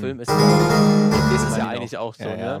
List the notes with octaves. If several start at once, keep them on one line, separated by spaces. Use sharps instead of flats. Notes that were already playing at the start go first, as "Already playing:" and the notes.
G#2 D#3 G3 G4
G#3 G#4
F3 F4
F3 F4
G#2 D#3 G3 D#4
D2 D3 G3 D4